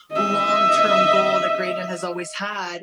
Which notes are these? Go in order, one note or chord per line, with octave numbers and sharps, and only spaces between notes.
D#5 E5